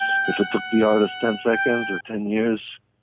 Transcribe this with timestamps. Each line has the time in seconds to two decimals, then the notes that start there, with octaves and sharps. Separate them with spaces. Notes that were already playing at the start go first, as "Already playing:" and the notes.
Already playing: G5
0.29 F#5
1.48 G5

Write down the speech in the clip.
if it took the artist 10 seconds or 10 years,